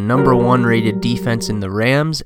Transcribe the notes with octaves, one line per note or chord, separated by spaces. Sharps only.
F#3 G3 A#4